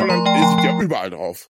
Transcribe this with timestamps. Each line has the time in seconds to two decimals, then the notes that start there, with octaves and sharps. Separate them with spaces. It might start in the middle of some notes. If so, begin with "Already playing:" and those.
Already playing: A3 C6
0.10 F3 A#5
0.26 A3 G5
0.42 F3 G5
0.58 F3 G5